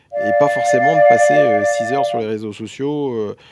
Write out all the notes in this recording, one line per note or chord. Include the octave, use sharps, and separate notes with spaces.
D5 F5